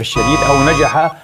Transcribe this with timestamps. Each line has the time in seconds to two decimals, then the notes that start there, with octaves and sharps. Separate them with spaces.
0.16 G#1 C#3 B5 C#6 D#6